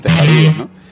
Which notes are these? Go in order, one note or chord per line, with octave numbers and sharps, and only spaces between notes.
E2
E3
D3
D#3